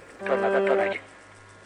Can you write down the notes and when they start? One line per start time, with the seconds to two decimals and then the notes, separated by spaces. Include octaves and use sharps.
0.22 G3